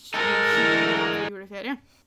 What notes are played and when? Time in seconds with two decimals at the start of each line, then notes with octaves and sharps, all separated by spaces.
0.14 G#3 D#4 A4 A#4
0.52 D3 E3 A3